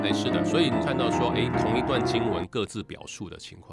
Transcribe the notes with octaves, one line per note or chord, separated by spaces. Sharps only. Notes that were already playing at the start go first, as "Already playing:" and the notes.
Already playing: G#2 D4 E4
G#2
D#4
F3 D4 E4
F3
D#4
E2 D4 E4
F#3
D#4 F4
E2
B2
C2 D#4 F4
C2
C2 F#4
F4
C2 E4 F#4
G#4